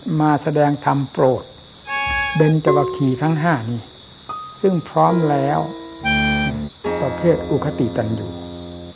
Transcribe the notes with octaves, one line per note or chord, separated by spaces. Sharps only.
C#5 G#5
F#4
D#6
E4 A#4 C5
D2 G5
F2 D#4 G#4